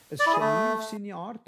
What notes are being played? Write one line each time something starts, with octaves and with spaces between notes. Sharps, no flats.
D5
E4
G#4
A3